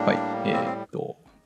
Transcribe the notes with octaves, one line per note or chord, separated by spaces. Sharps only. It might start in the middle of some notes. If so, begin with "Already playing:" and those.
Already playing: A2 G3 A#3 D4
C4
C4